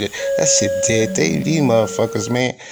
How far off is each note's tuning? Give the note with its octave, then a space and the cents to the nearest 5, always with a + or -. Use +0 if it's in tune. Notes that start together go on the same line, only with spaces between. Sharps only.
C#5 -15
F#3 +35
A#4 -30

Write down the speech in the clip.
That, that shit dead. They these motherfuckers, man.